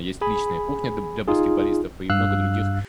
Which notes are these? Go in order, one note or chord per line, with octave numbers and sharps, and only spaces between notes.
G#4 G#5 B5
D#4 F4 G#4
G2 F5 E6 F#6